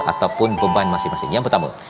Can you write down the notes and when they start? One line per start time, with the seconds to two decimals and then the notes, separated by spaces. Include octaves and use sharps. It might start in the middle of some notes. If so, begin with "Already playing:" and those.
Already playing: A5 B5 C6
0.27 E5
0.35 F5
0.42 G5
0.50 A5
0.58 G5 B5
0.67 A5
0.76 G5
1.50 A5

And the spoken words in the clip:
ataupun beban masing-masing. Yang pertama.